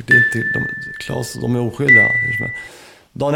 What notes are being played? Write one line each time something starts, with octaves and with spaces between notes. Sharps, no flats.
A6
B6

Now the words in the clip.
de, inte, de, Claes, de är oskyldiga. Dagen